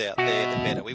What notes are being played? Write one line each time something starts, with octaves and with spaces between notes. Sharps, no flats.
B2 F#4 D#5 E5